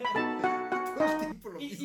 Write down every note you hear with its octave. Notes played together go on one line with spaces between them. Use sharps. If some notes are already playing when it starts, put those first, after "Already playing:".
B5
B3 D#4 F#4 A4 A5
F#4 F#5
F#4 F#5
D#4 D#5